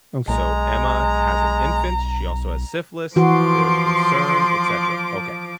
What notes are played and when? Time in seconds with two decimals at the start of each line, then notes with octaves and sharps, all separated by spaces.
0.28 B1 G#3 A#5
3.16 E3 F3 F#4 C6 D6